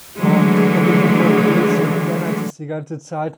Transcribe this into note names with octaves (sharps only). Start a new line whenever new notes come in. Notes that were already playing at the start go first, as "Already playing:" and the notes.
D3 E3 F#3 G#3 A3